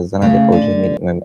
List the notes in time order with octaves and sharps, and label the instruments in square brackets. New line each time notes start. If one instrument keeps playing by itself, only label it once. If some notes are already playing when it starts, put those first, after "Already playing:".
[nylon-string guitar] C#3 [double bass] A3
[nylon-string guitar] D3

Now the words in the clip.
الزنادقة والجهمية الإمام